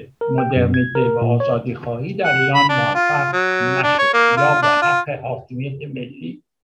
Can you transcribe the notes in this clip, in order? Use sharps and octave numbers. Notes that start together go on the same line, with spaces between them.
A#4
G5
F#2
G#6
A#4
A#2
C#5
F#5
B5
D4
F4
F#3
D4
C#5
A#3
F4
D4
F4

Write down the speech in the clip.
مدرنیته و آزادی خواهی در ایران موفق نشده یا به حق حاکمیت ملی